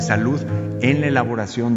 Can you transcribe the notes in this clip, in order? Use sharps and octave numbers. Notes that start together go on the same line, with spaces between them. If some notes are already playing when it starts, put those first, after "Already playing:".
Already playing: E3 A#3
G#2
G#2
E3